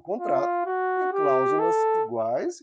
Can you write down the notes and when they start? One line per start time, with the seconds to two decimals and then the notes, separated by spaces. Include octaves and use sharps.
0.19 F4
0.66 F#4
1.13 G4
1.59 A4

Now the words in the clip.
contrato tem cláusulas iguais